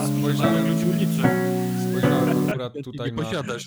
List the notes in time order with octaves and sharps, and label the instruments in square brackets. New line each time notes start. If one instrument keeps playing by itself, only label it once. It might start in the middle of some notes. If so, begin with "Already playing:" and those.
Already playing: [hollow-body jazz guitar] C#3 G#3 D4
E3 A3 C#4 E4
B2 F#3 C#4
D3 F#3 B3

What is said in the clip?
spojrzałem. ludzi ulicy. Spojrzałem akurat tutaj na,